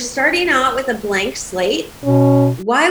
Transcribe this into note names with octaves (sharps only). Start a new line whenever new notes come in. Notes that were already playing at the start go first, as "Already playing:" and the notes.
B2 C#4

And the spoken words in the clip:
starting out with a blank slate, why